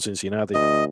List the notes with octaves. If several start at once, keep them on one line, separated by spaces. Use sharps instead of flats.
D2 D#5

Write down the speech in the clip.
Cincinnati.